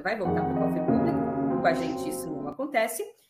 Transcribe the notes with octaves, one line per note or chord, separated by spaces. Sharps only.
F2 C3 D#3 G#3 F#5
D#5
D#2 C#3 F#3 A#3
F#3 C4